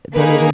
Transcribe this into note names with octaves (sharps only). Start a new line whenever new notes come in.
A#3 D#4 G#4 B4